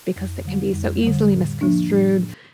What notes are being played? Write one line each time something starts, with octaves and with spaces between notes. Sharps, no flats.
F2
D3 G3
F2
D3 G3
A2
F3 A#3 D4
A2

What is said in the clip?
because it can be so easily misconstrued